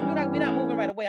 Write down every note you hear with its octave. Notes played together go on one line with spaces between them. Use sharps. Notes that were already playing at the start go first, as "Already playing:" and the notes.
Already playing: G2 E3 G3 C#4
E3 A3 C#4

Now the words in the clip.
We're not. We're not moving right away.